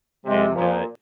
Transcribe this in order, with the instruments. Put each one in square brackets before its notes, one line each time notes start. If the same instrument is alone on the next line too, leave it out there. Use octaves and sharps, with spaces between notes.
[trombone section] C3 [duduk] G#3
[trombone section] A#2 [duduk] F3